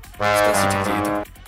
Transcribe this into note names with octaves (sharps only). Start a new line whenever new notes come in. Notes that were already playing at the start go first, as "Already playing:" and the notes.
G#2
G2
G#2